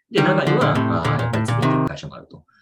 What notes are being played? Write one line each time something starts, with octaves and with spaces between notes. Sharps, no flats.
D#3 G3
D3 F3
A#2 D3
A2 C3
A#2 D3
A#2
A2
A#2
C3 D#3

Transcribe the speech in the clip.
で、中には、あやっぱり潰れていく会社もあると。